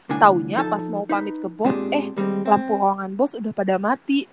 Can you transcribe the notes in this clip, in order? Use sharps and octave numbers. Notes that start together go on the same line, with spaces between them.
C2 A2 D3 D4 G#5
F3 D#4 A4 A5
D#4 B4
A#2 G#3 C4 D4 G4 G#4
D#2 G3 G#3 C4
C4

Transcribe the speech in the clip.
Taunya pas mau pamit ke bos, eh lampu ruangan bos udah pada mati.